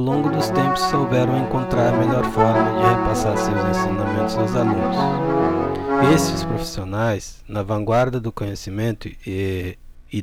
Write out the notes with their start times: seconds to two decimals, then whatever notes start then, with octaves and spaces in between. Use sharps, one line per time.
0.09 A2 B3
0.25 C#4
0.30 F#3
0.39 E4
0.50 F#3 F#4
0.70 F#3
0.90 A2
1.11 A2
1.31 F#3
1.52 F#3
1.71 A2
1.91 A2 E4
2.06 C#4
2.12 A2
2.22 F#4
2.33 A2 A4
2.53 F#3 E4
2.73 F#3
2.82 F#4
2.93 A2
3.13 A2 B3
3.34 F#3 B4
3.54 F#3 B4
3.74 A2 C#5
3.95 A2
4.05 B4
4.16 F#3
4.35 F#3 E4
4.50 B3
4.56 A2
4.66 C#4
4.76 F#3 B3
4.96 C#3 A3
5.12 B3
5.17 E3
5.27 C#4
5.36 F#2
5.42 B3
5.57 C#3 B3
5.77 C#3
5.88 C#4
5.98 F#2
6.18 E3